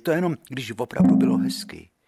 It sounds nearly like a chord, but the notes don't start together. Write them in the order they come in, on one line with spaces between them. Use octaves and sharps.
F#3 C4 G#3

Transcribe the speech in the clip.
To jenom, když opravdu bylo hezky.